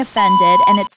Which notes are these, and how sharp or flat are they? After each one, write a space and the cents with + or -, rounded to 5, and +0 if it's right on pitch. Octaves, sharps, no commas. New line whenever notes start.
B5 +10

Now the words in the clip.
offended and it's